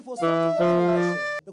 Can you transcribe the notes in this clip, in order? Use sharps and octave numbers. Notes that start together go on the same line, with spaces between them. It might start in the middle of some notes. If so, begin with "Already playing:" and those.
F5
E3 E5
F3
F5
E5
D5